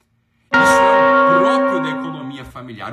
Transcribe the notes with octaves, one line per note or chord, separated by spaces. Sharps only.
C4 A#4 C#5